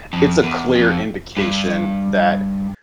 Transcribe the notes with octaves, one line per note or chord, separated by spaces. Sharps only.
F2
E2
F2
G2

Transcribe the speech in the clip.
it's a clear indication that